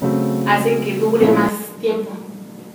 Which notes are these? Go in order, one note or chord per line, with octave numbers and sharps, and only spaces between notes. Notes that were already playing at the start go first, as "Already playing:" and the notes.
C#3 F#3 A3 C4
A#2 F3 G#3 C#4 E4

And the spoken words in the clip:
hacen que dure más tiempo.